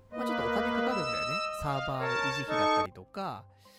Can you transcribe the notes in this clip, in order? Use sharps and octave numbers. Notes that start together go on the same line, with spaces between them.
A#3 B4 D#5
E6
F5
A#4 C#5 A5
D#4 A4 A5 C#6